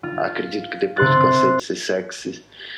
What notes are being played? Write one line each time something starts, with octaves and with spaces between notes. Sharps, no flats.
F4
C3 C6 F#6 A6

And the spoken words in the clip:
acredito que depois do Cansei de Ser Sexy,